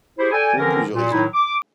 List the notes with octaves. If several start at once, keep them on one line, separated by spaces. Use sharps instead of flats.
E4 G4 G#4 C5
A4 D5 G5 G#5
D3 E3 F3 C4 C#4 A#4
A#2
A2 D#3 F#3 D#4 E4
D6